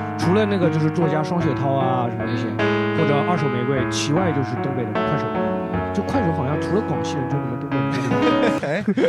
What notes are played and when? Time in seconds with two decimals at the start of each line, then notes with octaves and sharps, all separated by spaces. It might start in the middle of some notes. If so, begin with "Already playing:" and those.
Already playing: G#2 D#3 A3
0.22 G#2
0.63 D#3
1.02 F#3
1.40 A2
1.80 F#3
2.20 A2
2.59 A2 G#3
2.98 G#3
3.38 G#3
3.77 A2
4.16 G#2
4.56 F#3
4.95 F#3 A3
5.35 F#3
5.73 F#2
6.14 F#2
6.53 E3
6.93 E3
7.31 C#3
7.72 C#3
8.11 G#3 B3
8.22 D#4
8.30 C#4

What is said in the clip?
除了那个就是作家双雪涛啊什么这些，嗯或者二手玫瑰，其外就是东北的快手。嗯嗯嗯就快手好像除了广西人，就是你们东北人这边， 哎。